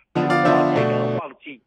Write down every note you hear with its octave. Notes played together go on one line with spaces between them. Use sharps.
D3 F3 B3 D4
D5 F5
D3 F3 B3 D4 C5 E5
B2 A3 D4